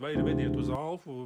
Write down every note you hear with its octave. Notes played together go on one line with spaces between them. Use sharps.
D2 C3 E3 G#3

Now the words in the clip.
vai ir vediet uz Alfu